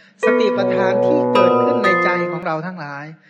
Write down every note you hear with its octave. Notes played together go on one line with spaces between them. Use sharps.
B3 A4 B4
B2 F#3
A#2 C5 B5 D#6
F3 D#6 A6 C7